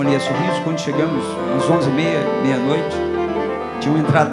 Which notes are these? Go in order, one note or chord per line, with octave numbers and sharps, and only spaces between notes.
F3 A3 C4 D5
E5
G3 B3 D4
C5
D5
C3 E3 C5
A4
F3 B4
D5
C5
C5
C3 E3 G3 B4
D5
A4
B4
A4
F4
F4 G4
E4
D4 A4
C4
B3
D3 F3 A3